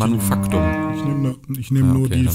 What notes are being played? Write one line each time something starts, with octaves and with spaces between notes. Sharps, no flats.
G2
D#3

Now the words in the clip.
Manufaktum. Ich nehme ne, ich nehm Ja, nur okay, die dann.